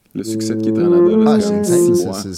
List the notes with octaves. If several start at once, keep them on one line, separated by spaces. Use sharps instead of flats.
A2
F3
A3
G#3
F3